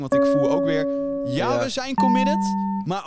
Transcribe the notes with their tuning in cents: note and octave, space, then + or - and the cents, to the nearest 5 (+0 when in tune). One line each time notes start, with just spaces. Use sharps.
C#4 +0 C#5 +25
G3 +0 A5 +40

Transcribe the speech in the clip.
want ik voel ook weer... Ja, Ja. we zijn committed, maar